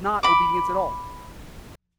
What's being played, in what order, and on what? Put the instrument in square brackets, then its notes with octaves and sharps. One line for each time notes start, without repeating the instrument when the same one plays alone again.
[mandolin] B5 D6